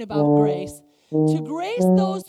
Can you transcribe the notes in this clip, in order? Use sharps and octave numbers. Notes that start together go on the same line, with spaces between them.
D3
D#3
F#3